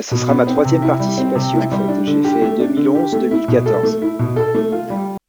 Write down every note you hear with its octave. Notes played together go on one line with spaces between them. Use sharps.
B2
B3
C4
C3
E4
G3
C4
C3
E4
G3
D4
D3
G4
A3
D4
D3
G4
A3
E4
B2
A4
A3
E4
B2
A4
A3
F4
G3